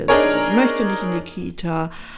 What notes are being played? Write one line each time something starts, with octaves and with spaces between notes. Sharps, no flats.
D4 D#4 G#4 A#4 C#5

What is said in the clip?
es äh, möchte nicht in die Kita,